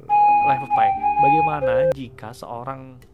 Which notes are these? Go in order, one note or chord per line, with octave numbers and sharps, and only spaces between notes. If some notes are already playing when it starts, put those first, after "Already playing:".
G#5
G#5
G5
G#5
G#5
C5